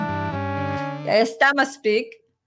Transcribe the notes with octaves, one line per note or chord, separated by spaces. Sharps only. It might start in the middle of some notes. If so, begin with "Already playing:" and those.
Already playing: E3 D4
G2
G2 C#4
D3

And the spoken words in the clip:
עשתה מספיק,